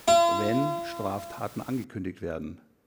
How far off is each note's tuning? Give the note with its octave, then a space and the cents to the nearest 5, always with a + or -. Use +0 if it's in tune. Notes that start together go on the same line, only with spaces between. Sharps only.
F4 -45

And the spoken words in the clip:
wenn Straftaten angekündigt werden.